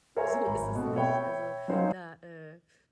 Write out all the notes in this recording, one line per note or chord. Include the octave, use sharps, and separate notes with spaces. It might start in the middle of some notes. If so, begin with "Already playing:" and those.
A#4 C5 C#5 E5 G#5 A#5
G#1 B5
B2 A3 C4
C#5 E5 G5 B5
F#3 C#4 D#4 C5 C#5 F5